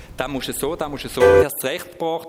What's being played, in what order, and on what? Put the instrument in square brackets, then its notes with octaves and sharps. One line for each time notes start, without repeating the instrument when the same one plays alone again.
[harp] F2 G4 G6 [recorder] B4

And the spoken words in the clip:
Das musst du so, das musst du so. Und ich habe es recht.